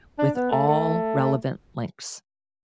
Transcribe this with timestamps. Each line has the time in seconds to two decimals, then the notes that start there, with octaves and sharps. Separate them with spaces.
0.19 D4
0.36 B3
0.52 A3
0.68 A3